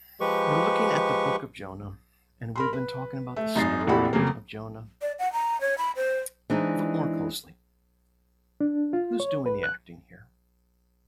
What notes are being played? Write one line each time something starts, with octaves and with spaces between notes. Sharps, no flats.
F3 G#3 G4 B4 C#6
A#4 B5 C6
B4
A3
G#1 F#2 D#4 A#5 A6 C7
F1 A#1 E3 F#4 G4 B5
F2 C#3 F#3 A#3
D5
F#5
A#5
C#5
B5
C5
E3 G#3 C4 D4 D#4
D4
F4
C#5
B4
F#6